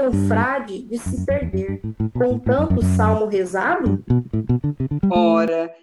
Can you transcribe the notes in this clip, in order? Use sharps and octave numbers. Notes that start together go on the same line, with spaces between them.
G2
F#2
F#2
F#2
E2
F#2
G2
A2
A2
B2
A2
A2
F#2
F#2
F#2
G2
B2
A2
B2
D3
C3
D3
G3
A3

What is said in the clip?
um frade de se perder, com tanto salmo rezado? Ora,